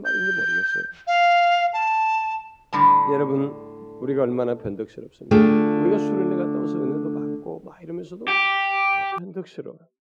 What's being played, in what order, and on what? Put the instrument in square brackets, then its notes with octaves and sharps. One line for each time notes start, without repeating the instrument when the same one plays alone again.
[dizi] G6
F5
A5
[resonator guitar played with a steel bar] A2 D3 G3 A5
[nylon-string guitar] D3 A3 F4 G#4 G5
[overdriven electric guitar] G4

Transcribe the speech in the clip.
말인지 모르겠어요. 여러분, 우리가 얼마나 변덕스럽습니까? 우리가 수련회 갔다 와서 은혜도 받고 막 이러면서도 더 변덕스러워요.